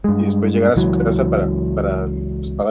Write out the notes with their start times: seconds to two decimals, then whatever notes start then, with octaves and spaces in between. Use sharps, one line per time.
0.04 G2 G#3
0.76 C#2 E3 F#3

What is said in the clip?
y después llegar a su casa para, para, pues, para